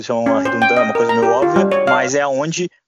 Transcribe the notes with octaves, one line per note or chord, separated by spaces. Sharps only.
C#4
C5
G5
D#5
A#4
A#5
G4
F4
G3
C#5
F5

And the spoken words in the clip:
Isso é uma redundância, uma coisa meio óbvia, mas é onde